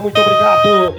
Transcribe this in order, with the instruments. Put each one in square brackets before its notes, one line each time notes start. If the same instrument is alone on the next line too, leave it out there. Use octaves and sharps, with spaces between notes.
[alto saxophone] D#5